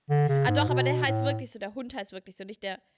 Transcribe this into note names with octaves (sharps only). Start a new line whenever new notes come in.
D3
C#3
G#2
B2
A2